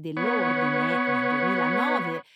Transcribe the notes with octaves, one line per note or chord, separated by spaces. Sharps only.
B3 C#5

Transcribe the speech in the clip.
dell'ordine nel 2009